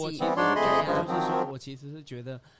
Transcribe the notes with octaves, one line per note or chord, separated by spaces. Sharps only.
E3 G3 B3 C4
G#2 D4 C#5 D5 C6
F2 A3 G#4 D#5 B5 C6
G2 C#3 F3 G#3
D#3 F3 F#3 C4